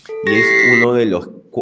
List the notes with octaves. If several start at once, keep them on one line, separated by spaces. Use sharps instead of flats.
A4
G4 A#6
C7
E4 B6
C7
F#4 B6